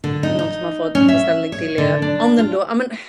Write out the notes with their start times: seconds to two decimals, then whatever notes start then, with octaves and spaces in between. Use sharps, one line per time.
0.04 D3
0.23 D#4
0.39 D#4
0.95 C#4
1.08 E5
1.52 C#5
1.78 D3
2.02 D4
2.38 F4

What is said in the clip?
något som man får ta ställning till är om den då, ja, men,